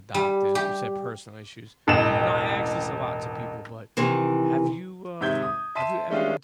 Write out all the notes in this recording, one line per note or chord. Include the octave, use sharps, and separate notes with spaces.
G3
G4
E1 A1 D#5 E7
C3 D#3 E3
G#2 C3 E5 G6 G#6 G7
D#6
E5 A5 C6 B6 D#7 E7
G#3 A3 C#4 D4 F4 G4